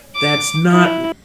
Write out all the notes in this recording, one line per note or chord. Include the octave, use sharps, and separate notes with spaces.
D6
E4